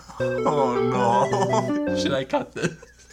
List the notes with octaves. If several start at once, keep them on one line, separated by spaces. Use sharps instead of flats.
B2 C5
B2 A4
B2 A4
G4 A4
G3 B4
G3 C5
E5
B2 D5
B2 E5
D4 D5
F#2 C5